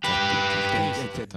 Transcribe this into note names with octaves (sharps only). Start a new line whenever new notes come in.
G4 B4